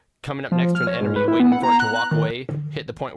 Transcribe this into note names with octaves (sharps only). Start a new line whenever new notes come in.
F3
F6
C#5
G#2
B4
E4
B3
F#5
A#5
F#6
F#6
D#3